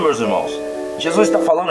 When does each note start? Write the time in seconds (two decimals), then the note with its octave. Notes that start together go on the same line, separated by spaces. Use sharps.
0.24 C#5 D#5
1.05 E4 B4 C5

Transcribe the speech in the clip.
meus irmãos. Jesus está falando